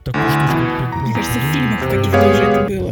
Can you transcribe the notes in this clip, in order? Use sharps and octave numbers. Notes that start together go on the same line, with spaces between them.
D2 D3 E4
B2 E3
A#5
E2
C3
G#3 B3 G4 G#4 C#5 F5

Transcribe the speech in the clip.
Такую штучку при, Мне ну, кажется, в фильмах каких-то уже это было.